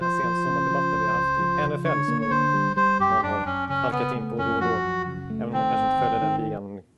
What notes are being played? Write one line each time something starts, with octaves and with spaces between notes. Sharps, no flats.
F3 C5
F3
C#3
F3
C#2
C#2
F3
C#3
D3 C#5
A#3
C#5
D3 C5
G3
G3 C5
F#2 G4
F#2 D4
F#2 C#4
C#3 C#4
C#3 B3
A3
F#2 C#4
F3 F#4
F#2
C#3
A3
D#3 C4
G#1
G#1
D#3